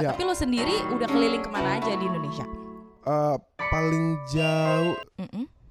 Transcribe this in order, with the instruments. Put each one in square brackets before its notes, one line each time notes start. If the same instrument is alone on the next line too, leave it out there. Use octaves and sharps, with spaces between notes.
[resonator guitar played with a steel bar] G3 F4
A2 D#3 F#3 G3
F#3 C#4 D4 G#4
C#3 E4 F#4 B4 A5
F#3 A3 E4
[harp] D5 B5 C#7
[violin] E5 F7
[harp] C5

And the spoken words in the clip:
Ya. Tapi lo sendiri udah keliling ke mana aja di Indonesia? Eh, paling jauh Mm-mm.